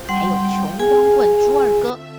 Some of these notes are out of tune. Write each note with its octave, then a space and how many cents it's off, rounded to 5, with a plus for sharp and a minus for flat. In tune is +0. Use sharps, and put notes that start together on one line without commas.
G3 +0 F#5 +0 C6 +0
G#4 +0 G#5 +0